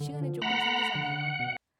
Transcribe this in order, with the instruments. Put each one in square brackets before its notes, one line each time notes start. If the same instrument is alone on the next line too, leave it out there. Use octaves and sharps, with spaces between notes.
[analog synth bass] D3
F3
[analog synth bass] A3 [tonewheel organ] F#5 A#5 B5
[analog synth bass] D3 [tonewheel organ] F#5
[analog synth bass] B2